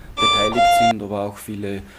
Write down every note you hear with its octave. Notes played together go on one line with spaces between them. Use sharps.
D6
F5